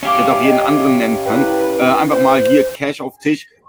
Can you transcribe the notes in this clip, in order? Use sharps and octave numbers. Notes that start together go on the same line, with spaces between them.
C#4 G4 E5 F5 D6
D#5 G5
E4 B4 G5
C5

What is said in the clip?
Ich hätte auch jeden anderen nennen können. Äh, einfach mal hier Cash auf Tisch.